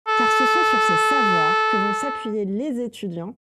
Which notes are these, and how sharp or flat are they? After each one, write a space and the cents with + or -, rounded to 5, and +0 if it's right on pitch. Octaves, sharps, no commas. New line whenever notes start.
A4 -15